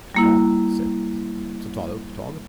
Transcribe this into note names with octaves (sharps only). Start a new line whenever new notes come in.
G3 A#3 E4